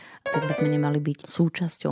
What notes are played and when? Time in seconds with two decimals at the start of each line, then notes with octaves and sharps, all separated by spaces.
0.26 C#5
0.34 A#4
0.42 C5
0.50 D5
0.58 B3